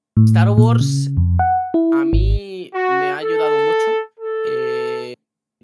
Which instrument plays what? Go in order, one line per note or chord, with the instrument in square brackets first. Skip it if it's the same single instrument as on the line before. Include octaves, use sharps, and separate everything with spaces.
[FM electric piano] A2
A#2
C#3
F2
F#5
E4
G#1
[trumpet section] F#4
A4
A4